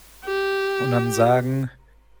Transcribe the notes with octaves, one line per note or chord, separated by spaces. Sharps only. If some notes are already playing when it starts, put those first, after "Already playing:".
G4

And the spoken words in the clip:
und dann sagen,